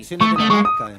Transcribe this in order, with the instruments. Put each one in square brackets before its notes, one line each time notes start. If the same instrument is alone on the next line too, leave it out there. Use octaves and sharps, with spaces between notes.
[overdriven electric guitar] A3 [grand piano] C#6
[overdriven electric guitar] A3 [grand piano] D#6
[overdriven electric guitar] G#3 [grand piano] C#6
[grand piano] D#6